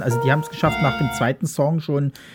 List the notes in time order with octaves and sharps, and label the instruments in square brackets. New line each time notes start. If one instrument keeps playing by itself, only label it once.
[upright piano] A#4
[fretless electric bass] C#2 A#2 A3 [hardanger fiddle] F5 F#5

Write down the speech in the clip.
Also die haben es geschafft, nach dem zweiten Song schon